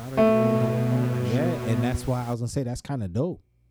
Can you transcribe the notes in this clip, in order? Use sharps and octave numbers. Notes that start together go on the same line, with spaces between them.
B2 A3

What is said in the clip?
I don't even know what I would call that. Yeah, shit. and that's why I was gonna say that's kind of dope.